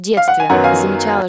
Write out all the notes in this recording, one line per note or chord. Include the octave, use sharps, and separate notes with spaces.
F5
F#5
G#5
F#2 D#3 F#3 B3 F#5 A#5
F5 G#5